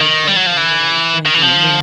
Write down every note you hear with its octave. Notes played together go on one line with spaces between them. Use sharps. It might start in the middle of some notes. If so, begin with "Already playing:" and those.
D#3
G3
F#3
F3
E3
D#3
E3
F3